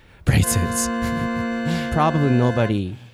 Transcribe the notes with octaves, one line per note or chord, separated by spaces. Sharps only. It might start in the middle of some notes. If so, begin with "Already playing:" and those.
A#3 F4 C5 F#6